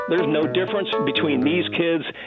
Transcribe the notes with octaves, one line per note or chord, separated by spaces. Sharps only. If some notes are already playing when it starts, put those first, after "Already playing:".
Already playing: B4 D5
A3
B2
A3
A3 A4 C#5
G#2
G#2